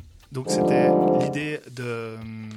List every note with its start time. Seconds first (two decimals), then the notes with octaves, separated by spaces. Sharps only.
0.47 F2 G#2 D3 F3 G3